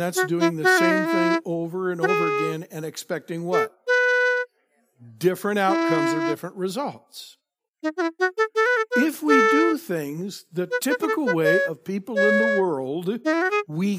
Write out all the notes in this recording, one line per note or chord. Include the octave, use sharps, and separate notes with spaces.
F#4
E4
F#4
E4
D#4
E4
F#4
G#4
A4
B4
E4
D#4
F#4
E4
F#4
A4
A4
B4
A4
B4
A4
B4
B4
G#4
A4
B4
C#5
C#5
D#4
E4
F#4
G#4